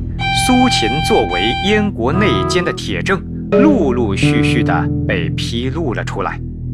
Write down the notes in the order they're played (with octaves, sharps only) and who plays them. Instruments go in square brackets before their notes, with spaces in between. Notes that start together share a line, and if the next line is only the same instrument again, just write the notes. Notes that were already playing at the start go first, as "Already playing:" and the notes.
[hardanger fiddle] G5
G5
[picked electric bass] D3 F3 [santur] F#3 F#4 [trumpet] E4 [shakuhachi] D#6
[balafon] G3 G#4 D5
[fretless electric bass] D3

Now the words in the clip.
苏秦作为燕国内奸的铁证。陆陆续续的被披露了出来，